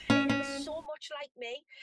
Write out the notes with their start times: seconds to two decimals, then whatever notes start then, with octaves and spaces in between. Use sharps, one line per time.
0.10 C#4
0.29 C#4